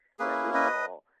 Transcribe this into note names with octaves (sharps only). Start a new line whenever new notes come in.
A#3 C#4 E4 G#4 B4
B4 D#5